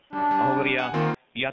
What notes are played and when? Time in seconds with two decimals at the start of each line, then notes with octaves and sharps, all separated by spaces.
0.13 F#2 G3 D4
0.31 G3
0.79 F#5 G#5
0.94 D#3 A#3 C4 F4